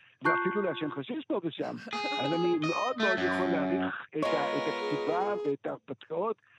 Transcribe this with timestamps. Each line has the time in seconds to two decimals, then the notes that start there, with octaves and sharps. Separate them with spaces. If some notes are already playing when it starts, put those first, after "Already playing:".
0.25 F4 A5 C#6 F#6 G6 C7
1.93 G#4
2.64 D#5
3.00 A3
3.17 F#2
4.22 G#3 B3 F4 A#4 C#5
4.81 G#4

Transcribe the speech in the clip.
ואפילו לעשן חשיש פה ושם. אז אני מאוד מאוד יכול להעריך את, ה, את הכתיבה ואת ההרפתקאות,